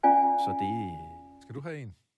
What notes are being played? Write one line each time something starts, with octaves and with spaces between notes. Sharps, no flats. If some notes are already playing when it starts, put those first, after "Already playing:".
C#4 F4 D5 F5 G#5